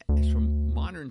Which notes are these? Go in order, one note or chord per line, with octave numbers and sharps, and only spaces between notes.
D2